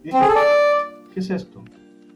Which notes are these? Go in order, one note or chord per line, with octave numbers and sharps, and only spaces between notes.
C4
G#4
A4
D5